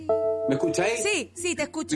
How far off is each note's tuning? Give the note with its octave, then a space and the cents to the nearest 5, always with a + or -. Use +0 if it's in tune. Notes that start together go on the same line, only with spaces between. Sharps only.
A4 +0 E5 +0